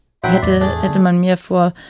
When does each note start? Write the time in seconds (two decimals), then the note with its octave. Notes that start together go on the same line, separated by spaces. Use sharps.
0.24 A#1 F#3 B4 E5 F#5 G5 C6
0.42 E2 A2 D5
0.61 A3 D4 G#4
0.88 D3 D#3 B3